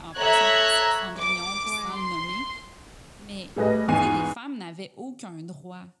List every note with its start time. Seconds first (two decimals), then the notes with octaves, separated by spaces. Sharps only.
0.18 A4 C#5 E5 A#5 F#6 G#6
1.20 D6
1.96 C6
3.56 G3 A3 G#4 B4 D#5
3.88 E2 G#2 B3 G#5 C7 D#7